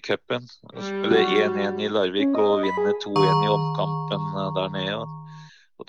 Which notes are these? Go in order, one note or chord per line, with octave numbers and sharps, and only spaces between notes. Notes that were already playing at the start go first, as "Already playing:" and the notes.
G3
F#4
C#4
D#5
B5
G#4
D#3 A#5 C#6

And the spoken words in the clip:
cupen. Spille 1-1 i Larvik og vinne 2-1 i omkampen eh, der nede. Og